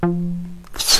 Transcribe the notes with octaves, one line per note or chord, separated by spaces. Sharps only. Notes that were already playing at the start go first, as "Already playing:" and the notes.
F3